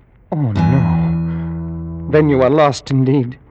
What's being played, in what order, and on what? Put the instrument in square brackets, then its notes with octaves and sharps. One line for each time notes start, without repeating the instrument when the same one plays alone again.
[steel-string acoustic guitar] E2 E3 G#5